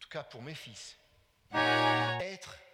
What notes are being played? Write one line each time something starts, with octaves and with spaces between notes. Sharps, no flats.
A#2 D#4 G4 C#5 F#5 G#5 A#5